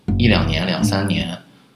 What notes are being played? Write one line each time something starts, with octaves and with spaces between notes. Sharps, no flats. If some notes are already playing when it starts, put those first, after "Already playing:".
F#1
G2 A3
F3 B3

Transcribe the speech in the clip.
一两年、两三年，